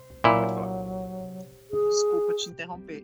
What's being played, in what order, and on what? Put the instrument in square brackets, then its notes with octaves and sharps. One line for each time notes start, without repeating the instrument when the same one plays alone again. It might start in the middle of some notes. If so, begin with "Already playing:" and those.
[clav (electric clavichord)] A#2 E4 [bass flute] F#3
[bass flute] G#4